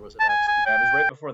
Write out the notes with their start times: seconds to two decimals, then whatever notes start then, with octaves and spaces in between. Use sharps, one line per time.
0.20 A5
0.29 G#5
0.47 G#5
0.66 G5